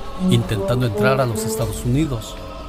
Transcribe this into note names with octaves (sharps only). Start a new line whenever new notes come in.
F#3
G3
G#3
A3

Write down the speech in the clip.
intentando entrar a los Estados Unidos.